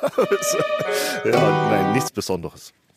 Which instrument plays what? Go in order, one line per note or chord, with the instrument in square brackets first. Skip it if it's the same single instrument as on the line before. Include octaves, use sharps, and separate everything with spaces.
[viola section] D5 D#5
[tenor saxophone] F#3 [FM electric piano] G#4 C5
[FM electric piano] D#3 C4 [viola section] D#4 [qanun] F#4 B4 [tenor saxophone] G4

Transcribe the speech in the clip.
Hause. Ja, nein, nichts Besonderes.